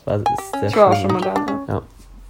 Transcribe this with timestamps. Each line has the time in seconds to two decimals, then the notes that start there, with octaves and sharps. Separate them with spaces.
0.26 G#5
0.38 G4
0.53 C#4
0.73 E3
0.92 F5
1.09 D#4
1.22 G4
1.36 D4
1.48 C#4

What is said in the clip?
War, ist sehr Ich war auch schon mal da, ja.